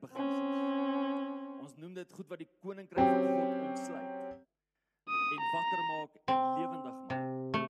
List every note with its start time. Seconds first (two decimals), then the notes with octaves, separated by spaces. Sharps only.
0.14 C4 C#4
2.96 F#3 C4 C#4 G4
5.09 D#6
5.41 A#5
6.28 C4
7.10 C3
7.54 A3